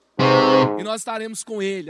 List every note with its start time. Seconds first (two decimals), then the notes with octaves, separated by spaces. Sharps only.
0.20 G#2 C3 B4 C5 C#6